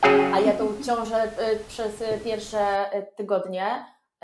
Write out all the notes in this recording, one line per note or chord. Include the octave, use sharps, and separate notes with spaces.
C#3 F#3 G#4 F5 G5